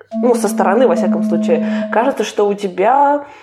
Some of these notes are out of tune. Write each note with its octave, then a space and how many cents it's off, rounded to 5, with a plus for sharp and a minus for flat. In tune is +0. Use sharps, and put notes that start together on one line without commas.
A3 +20
A3 -45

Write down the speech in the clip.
ну, со стороны, во всяком случае, кажется, что у тебя